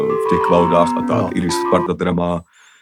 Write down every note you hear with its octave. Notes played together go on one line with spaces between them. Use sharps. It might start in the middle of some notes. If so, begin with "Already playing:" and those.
Already playing: A4
G4 C6 D6
B5 C#6
G4
A#5 C6
B3 A#5 C6
B3
C#4
C#4
F4 A5 B5
C6 D6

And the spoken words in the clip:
v těch kvaldách a tak, Jo. i když Sparta teda má